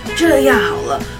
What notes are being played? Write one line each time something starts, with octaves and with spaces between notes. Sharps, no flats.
G#4